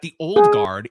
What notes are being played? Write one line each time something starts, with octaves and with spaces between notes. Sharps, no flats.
G#4